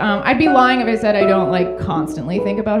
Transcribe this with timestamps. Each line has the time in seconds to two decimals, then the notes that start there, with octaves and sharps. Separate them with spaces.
0.09 C#5
0.46 F#4 F#5
0.83 A4 C#5
1.21 F#4 E5
1.59 A4 C#5
1.96 D#4
2.34 G#4 B4